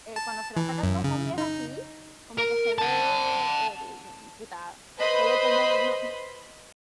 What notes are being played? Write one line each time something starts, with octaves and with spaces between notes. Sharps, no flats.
A5
E3
F#2
C#3
D#4
A#4
F#5 A5
B4 C5 D#5 B5 C6